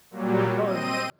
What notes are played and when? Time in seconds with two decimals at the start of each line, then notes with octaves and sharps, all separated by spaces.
0.11 A#2 F#3 G3
0.62 C4 D#5 D#7